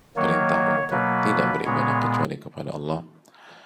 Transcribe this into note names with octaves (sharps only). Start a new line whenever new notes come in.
D#3 F#3 A#3 C#5
B2 F#3 A#3 B4
A#2 G#3 B3 C#5